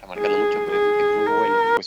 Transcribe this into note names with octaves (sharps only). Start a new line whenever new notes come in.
G#4
G#4
A#4